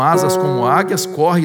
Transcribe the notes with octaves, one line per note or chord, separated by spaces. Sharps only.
F#3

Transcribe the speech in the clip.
asas como águias, correm